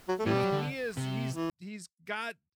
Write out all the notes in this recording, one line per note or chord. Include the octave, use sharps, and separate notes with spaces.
F#3
A3
A2 E3 G3
B2
F#3
D3
C3
E3